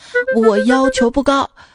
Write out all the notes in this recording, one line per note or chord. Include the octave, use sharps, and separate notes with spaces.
B4
C5
A4
C5
B4
C5
C5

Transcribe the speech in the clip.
我要求不高，